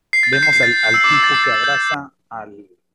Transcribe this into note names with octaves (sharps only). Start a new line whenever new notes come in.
C7
A6
G6
C7
C7
A6
A6
G6
E6
D6
E6
A6
C7
A6
A6
G6
A6